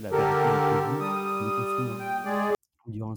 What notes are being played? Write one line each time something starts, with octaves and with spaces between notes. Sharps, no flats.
D3 G4 A4 A#4
G3 D#6
A#2
G5
G#3 G#4 D5